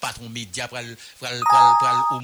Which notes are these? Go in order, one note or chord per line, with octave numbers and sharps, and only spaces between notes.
G#5 A#5 D#6